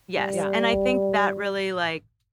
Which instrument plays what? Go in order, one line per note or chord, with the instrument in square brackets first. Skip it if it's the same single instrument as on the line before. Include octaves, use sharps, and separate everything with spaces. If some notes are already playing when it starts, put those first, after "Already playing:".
[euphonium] G3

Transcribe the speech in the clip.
Yes. Yeah. And I think that really like